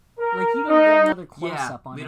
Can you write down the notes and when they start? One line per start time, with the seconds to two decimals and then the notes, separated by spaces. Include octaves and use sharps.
0.18 A#4
0.69 D#4